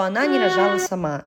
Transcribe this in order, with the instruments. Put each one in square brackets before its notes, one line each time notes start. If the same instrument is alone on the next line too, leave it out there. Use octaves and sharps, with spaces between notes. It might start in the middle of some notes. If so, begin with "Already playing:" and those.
[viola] F#4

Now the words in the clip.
она не рожала сама.